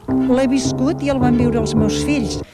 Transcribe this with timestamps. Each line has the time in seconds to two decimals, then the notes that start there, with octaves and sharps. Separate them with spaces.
0.08 C2 C3
0.65 C#2 C#3
1.21 D2 D3
1.40 D2 D3
1.58 D#2 D#3
1.77 D2 D3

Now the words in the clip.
l'he viscut i el van viure els meus fills.